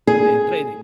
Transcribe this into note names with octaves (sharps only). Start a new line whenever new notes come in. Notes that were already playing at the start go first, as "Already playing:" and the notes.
G#4